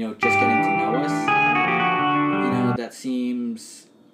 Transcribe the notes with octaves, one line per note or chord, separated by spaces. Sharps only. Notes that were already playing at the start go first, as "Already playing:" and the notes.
G#2 G4
D4
E3
E3
D4
A3
D3 G#4
A#3
F#4
F3 G4
D4 F#4
D3
D4
G3
B2